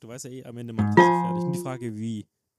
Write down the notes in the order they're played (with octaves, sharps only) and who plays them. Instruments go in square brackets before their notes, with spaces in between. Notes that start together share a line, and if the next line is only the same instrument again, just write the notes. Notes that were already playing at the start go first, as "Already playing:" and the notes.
[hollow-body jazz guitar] G#2
[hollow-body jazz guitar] F3 C5 G#5 [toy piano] F4